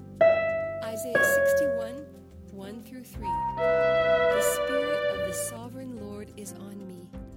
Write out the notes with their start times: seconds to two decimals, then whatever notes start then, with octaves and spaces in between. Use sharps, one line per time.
0.21 E5
1.15 C#5
3.23 A#5
3.59 B4 E5
4.34 D5